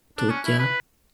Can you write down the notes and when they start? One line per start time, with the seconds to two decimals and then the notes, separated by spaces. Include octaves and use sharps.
0.18 D4
0.30 C#4
0.45 E4
0.59 B4